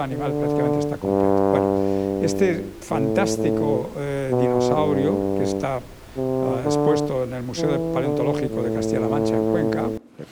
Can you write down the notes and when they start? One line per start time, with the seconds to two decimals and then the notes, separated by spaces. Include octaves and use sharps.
0.10 D3
1.03 G2
2.91 A2
3.37 A2
4.31 B2
4.76 G2
6.17 C3
6.64 D3
7.57 E3
8.04 D3
8.50 A2